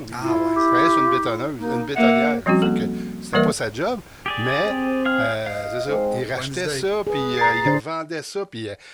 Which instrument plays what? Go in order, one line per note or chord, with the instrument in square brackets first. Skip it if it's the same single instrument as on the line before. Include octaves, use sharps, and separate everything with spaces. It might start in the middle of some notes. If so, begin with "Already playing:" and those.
[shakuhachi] E4 [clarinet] F4
[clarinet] G4
[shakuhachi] A#3 [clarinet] D#4
[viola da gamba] A#3 [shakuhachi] E5 [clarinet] F#5
[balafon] F3 G3 C4 C#4 F#4
A#3 A4
E3 G3 A#3 A#4 D5 E5
[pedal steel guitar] G4 G#4 D5
[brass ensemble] C4
[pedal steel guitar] G#4 F5 F6
[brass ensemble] D#5 [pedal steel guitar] F5
[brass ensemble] G#2 G#3 C4
[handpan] G#4 B4
[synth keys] A#5 A6 C7
[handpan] D3 D4 C5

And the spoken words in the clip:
lui. Ah, il ouais, c'est travaillait sur une bétonneuse, une bétonnière. là. fait que c'était pas sa job, mais euh, c'est ça. Il rachetait ça, puis euh, il revendait ça, puis euh,